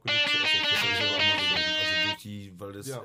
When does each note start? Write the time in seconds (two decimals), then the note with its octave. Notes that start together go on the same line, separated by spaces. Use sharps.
0.09 D4
0.27 D4
0.46 D#4
0.64 D4
0.75 G#3
0.83 A#3
1.01 D4
1.20 D#4
1.39 D4
1.57 D#4